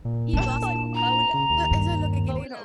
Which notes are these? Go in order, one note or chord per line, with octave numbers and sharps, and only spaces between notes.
A#2
D4 E4 A5
A#5
C#3
D#2
G2